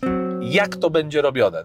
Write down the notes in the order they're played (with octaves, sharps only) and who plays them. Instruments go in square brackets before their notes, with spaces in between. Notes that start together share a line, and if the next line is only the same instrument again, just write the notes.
[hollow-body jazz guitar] F#3 C4